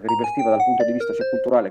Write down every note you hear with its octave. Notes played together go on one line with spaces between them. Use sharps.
A#5
G#5
G5
F#5
D5
A#4
C5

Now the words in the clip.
che rivestiva dal punto di vista sia culturale